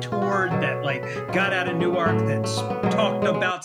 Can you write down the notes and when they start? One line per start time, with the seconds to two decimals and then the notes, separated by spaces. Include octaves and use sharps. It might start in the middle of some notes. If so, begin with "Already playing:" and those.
Already playing: B2 G#4
0.12 F4
0.22 F#4
0.32 G#4
0.41 F#4
0.51 B2 F#3 A4
0.90 B4
1.03 A4
1.16 G#4
1.28 B2 F#3 F4
1.48 C#4
1.67 B3
1.80 A3
1.93 A3
2.06 A2 F#3 A3
2.44 A3
2.57 B3
2.70 B3
2.83 B2 F#3 G#3
3.22 G#3
3.34 G#3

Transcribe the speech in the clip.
toured, that like got out of Newark, that talked about